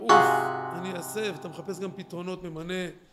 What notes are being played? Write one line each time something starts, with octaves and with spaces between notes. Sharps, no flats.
G#2 C3 G#3 F4 F#4 G#4 C#6